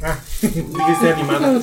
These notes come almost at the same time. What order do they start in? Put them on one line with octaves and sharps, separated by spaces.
C#6 G5 D6 G#5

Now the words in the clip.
ah, dijiste animada.